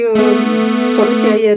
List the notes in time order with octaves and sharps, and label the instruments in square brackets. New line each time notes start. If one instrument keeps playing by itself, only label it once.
[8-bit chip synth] A3 B3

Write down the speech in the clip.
uh, soluția e